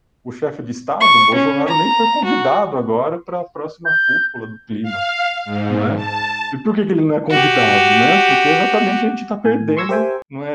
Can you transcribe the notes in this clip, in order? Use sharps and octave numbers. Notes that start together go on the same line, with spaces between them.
C#6
C#4
A#5
F#4
G6
F5
G#2
A5
F#4 G4
A2 G#5
C6 C#6 E6 G#6 A#6
G4 A#4 C5 E5 G5 G#5